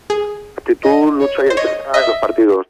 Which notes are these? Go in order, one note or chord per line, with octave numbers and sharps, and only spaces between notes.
G#4
D#5
C#5
C5
C#5 D#5
D#5 E5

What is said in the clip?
Actitud, lucha y entrega en los partidos.